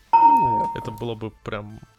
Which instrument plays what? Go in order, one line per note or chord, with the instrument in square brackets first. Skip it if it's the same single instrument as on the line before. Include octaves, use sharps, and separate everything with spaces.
[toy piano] A#5